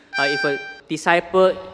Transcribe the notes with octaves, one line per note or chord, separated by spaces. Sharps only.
G5